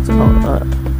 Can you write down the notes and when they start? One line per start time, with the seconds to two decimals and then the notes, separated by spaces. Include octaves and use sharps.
0.10 A3